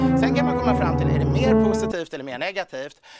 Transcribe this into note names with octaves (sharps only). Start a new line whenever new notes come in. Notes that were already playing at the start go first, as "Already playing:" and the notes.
Already playing: E2 C#3 C4
B3
D#2 C#3
A3